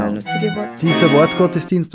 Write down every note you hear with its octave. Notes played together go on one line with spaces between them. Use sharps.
E3 F#5
A#2
C3 A3 D#4 F#4 C#6
F3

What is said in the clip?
Dieser lustige Wort. Dieser Wortgottesdienst.